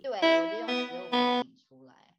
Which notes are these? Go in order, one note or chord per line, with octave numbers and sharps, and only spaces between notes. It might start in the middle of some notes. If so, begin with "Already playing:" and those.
E4
B3
B3